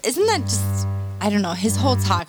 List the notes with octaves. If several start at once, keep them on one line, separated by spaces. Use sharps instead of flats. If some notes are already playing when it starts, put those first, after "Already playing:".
G2
G2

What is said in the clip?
Isn't that just, I don't know, his whole talk?